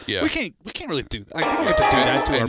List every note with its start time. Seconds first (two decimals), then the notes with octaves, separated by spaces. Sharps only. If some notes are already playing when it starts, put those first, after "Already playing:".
1.42 D3 G3 A#3
1.66 D#5
1.82 F#3 A3 G4 G#4
2.02 D#3
2.17 A4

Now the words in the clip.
Yeah. We can't, we can't really do that. Like, we don't Yeah. get to do and, that well, to and, our.